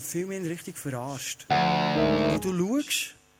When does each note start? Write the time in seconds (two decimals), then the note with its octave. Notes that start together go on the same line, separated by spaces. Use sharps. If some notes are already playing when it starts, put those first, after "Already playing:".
1.50 D2 F3 F#5
1.95 C#2 G#2 G#3 D#4 A#4 E5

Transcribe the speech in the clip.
Film richtig verarscht. Wo du schaust